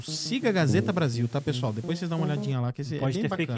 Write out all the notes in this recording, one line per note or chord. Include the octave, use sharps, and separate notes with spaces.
D#3
D#3
C#3
B2
G#2
A#2
A#2
B2
F3
F#3
G#3